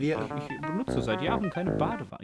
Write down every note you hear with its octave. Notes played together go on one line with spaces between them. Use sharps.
A2
D3
A5
D#4
B1
F#3
C2
D#5
G5
G#1
D4